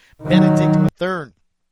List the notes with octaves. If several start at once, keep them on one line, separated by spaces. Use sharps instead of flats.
D#3 F#3